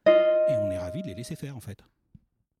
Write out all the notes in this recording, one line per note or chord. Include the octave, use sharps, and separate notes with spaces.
F4 D#5